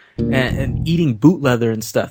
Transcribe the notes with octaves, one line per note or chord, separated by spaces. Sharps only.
D2 A#2
E1 A1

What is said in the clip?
and, and eating boot leather and stuff.